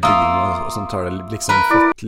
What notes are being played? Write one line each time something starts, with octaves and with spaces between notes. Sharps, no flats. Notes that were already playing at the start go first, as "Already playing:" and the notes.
A#3 F4 E5 D#6
A#4 B4
E4 D5